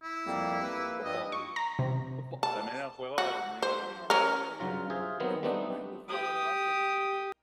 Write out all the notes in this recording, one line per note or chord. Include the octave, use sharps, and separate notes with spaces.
E4
F2 G3 A#3
A#3 B4
G2 F3 G3 D#5
C#6
A#5
C3
A5
F#4
C5
C#4 A#4
G2 C#3 F#3 F4 A#5
F4 G#4 C5 E5
D#3 F#3 B3 C4
G3 A3 B3 C4 D4 D#4
G4 D#6